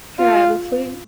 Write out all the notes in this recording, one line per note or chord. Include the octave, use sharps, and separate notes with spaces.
F4